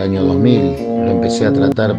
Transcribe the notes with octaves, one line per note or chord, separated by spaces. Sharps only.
C#3
A#2
C#3